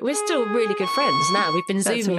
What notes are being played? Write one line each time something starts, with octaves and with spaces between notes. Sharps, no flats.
G#4
C#6